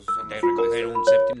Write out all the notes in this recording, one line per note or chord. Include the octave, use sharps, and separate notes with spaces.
E6
F4
A#4
B4
B5
C#5